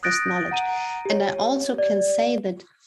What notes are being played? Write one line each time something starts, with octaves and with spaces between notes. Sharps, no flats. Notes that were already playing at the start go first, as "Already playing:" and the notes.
D#6 F#6 G6 A6 A#6 D7
F#5 A#5 D#7
G4 C#5
D5